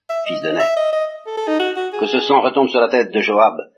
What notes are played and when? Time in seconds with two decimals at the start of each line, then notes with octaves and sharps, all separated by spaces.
0.10 E5
0.26 D#5
0.43 D#5
0.60 E5
0.76 D#5
0.93 D#5
1.26 A4
1.37 A4
1.48 D#4
1.60 F#4
1.76 F#4
1.93 G#4